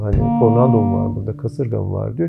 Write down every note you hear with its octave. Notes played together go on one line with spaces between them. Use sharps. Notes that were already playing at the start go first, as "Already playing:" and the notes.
D3 A#3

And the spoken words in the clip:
Hani tornado mu var burada? Kasırga mı var diyor.